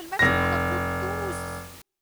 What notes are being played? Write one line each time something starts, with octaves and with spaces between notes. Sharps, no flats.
F1 A#6